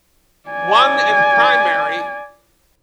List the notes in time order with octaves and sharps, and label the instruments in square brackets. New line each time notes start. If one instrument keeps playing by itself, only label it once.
[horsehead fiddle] D5 G#5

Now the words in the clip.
One and primary is